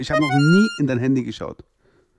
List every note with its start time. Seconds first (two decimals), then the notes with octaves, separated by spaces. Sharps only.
0.13 D#5
0.21 C6
0.29 F#5
0.38 F6